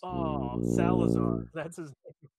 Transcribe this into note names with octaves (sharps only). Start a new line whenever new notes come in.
C2
A#1